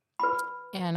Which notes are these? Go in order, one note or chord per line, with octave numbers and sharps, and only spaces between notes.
B4 B5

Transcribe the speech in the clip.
And